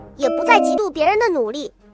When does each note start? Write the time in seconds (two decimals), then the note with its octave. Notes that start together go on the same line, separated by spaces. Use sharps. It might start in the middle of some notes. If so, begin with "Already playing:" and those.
0.22 E4 D5 E5
0.46 C4 D#5 F5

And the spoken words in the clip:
也不再嫉妒别人的努力，